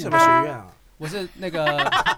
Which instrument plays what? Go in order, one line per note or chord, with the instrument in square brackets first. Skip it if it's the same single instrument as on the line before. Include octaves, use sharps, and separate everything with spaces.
[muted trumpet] E4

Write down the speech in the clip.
你什么学院啊？我是那个